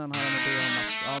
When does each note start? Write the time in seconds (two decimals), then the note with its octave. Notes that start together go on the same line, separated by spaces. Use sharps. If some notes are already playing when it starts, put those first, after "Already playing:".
0.14 A2
0.19 A#2 D#4
0.38 B2
0.58 F3
0.68 G3
0.77 G#3
0.87 A3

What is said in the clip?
Han har en idé om att ja,